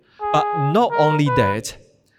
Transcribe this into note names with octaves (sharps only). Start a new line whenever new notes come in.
G#4
A#4
B4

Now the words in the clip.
But not only that,